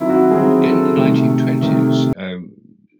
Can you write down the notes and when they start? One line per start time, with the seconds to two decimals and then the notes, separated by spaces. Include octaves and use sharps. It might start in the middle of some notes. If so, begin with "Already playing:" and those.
Already playing: D#3 F#3 C4 E4
0.10 F#4
0.31 D#3 F#3 C4 G#4
0.64 A4
0.96 C3 D#3 A3
1.61 C3 D#3 A3